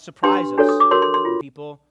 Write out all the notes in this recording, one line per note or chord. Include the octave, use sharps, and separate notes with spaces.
D4 G4 B4 C6
D4 F#4 A4 C#5
D#6
D6
F#4 A#4 C#5 C6
C6
C6
F4